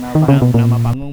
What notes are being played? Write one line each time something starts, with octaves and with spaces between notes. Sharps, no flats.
D#3
C#3
B2
A#2